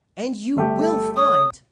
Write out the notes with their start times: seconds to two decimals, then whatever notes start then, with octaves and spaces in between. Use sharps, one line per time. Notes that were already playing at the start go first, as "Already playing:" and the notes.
0.56 G1 A3 G4
0.79 A4
1.17 C#5 D#6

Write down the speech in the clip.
and you will find.